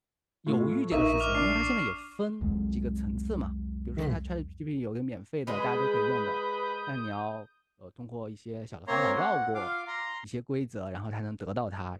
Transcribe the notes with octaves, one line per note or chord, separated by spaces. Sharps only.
A2 F4
A#1 D#4 A#4 E5 C#6 D#7
D6 F6 F7
D4 C7
C2 F2 F#3 G#3
G#3 G#4 B4 D#6 G6
A#3 C4 C#5 A#5 C6
F#5
F4 F5 D6
A#5 C6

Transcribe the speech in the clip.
犹豫这个事情，因为它现在有分几个层次嘛。比如说，它 Chat GPT 有个免费的，大家都可以用的，但是你要呃通过一些小的方法绕过一些规则，然后才能得到它。